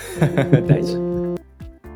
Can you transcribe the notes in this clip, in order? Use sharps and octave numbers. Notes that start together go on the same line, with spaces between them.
F3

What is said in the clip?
大事